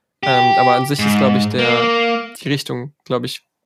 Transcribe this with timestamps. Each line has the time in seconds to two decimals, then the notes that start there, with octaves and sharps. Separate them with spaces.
0.23 G4
0.99 G#2
1.59 A#3